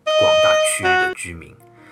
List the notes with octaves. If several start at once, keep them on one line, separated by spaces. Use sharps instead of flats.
D#5
F#4